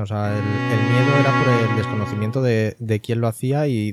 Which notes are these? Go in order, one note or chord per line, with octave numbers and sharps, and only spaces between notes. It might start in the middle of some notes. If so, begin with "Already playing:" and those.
B2 C#4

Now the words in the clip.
O sea, el, el miedo era por el desconocimiento de, de quién lo hacía y